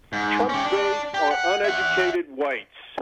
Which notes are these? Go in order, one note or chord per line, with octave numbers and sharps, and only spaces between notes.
G#2
C#4 G4
D4
G4
F#5
E5 F#5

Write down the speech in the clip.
Trump's base are uneducated whites.